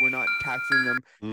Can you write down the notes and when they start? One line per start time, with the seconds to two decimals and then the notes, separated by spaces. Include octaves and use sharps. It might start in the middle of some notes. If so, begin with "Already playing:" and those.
Already playing: D7
0.27 F6
0.72 F6 G#6